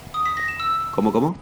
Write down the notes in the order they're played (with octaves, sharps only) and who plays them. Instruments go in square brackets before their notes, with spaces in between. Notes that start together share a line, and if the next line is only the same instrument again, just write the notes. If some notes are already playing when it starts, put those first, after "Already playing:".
[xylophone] D#6
B6
A#6
E7
E6